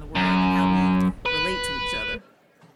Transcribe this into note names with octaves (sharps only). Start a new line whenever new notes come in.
F#2
B4